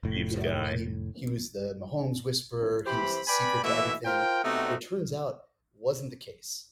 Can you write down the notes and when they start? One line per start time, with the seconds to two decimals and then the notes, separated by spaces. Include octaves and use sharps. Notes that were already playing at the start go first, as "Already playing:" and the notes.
0.03 F1 A2
2.86 E3 C4 G4 C5 B5
3.28 B4 D5 G5 G#5 B5
3.63 B2 E3 A3 A#3 E4 E5
4.05 F4 A#4 C5 G5
4.44 C3 A3 B3 C4 D#4 F#4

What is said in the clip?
Chiefs You know, guy. He, he was the Mahomes whisperer. He was the secret to everything. And it turns out wasn't the case.